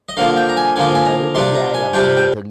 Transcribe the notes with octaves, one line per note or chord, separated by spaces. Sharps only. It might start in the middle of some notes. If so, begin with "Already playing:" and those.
D#5
D3 F3 A#3 F4 F5
G5
A#5
G#5
D3 F3 A#3 F4 G#5
G#5
A#5
C3 G3 D4 F4 C6
A#5
G#5
C3 G3 D4 F4 G5
G5